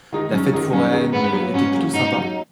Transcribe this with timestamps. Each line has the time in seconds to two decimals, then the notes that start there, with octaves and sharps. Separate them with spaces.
0.13 D#3 G#3 D#4
0.32 F#2 C#4
0.53 D#3 G#3 D#4
0.72 F#2 C#4
0.92 D#3 G#3 D#4
1.13 G#2 B3
1.33 F#3 A#3
1.54 G#2 C#4
1.73 F#3 A#3
1.93 G#2 D#4
2.14 F#3 A#3